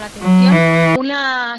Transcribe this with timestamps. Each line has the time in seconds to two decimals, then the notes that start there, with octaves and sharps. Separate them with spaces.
0.21 F#3
0.52 E3